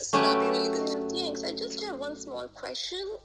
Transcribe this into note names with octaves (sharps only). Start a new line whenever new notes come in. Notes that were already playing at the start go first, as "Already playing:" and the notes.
F#3 A3 C#4 G4 B4